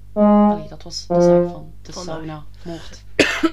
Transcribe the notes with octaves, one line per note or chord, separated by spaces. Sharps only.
G#3
F3